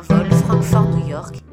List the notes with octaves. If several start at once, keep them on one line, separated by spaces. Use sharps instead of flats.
E3 G3
C3 E3
C3 E3
C3 E3